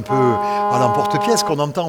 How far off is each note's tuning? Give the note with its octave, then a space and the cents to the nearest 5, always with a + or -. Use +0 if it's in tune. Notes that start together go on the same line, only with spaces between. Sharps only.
G#3 -15